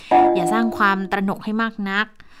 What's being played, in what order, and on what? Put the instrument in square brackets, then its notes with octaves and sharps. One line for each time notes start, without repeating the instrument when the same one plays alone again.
[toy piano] D4 F4 D#5 F#5 G#5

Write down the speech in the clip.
อย่าสร้างความตระหนกให้มากนัก